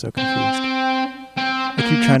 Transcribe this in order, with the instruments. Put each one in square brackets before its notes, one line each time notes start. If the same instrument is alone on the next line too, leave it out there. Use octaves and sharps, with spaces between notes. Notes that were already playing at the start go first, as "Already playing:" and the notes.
[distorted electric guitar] C4
C4
A#3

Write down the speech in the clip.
so confused. I keep trying